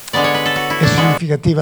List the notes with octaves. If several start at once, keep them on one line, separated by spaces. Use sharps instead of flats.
D3 G#3 B3 D5
C#5
B4
A4
F#4
E4
D4
D3 G#3 B3 F#4